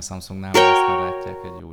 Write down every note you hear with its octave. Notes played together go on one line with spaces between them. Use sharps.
F#4 A#4 C#5 G5